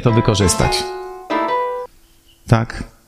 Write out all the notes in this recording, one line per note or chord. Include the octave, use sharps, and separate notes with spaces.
C4 E4
F3 A3
F4 F#4 A#4 D#5 G#5
A3 A#3 D#4 E4 G4 D5
G4 B4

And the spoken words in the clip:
to wykorzystać. Tak?